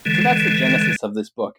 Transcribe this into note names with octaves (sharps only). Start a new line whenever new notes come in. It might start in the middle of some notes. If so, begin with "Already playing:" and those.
D3 E3 G#3